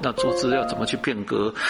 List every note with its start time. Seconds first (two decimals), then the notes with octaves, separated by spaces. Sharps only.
0.18 C5
0.27 F4 C#5
0.52 F5
0.62 A#3 D#5